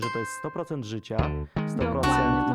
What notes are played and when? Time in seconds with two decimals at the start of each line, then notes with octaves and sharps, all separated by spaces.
0.02 C5
1.18 D2 D3
1.56 D#3 G#3
1.80 E2 E3
2.03 C2 D4 F#4